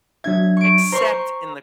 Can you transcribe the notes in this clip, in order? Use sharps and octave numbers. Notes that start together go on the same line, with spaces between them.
F#3 D4 E5 G#6
C#6 D7
C5 A#5 C6 C#6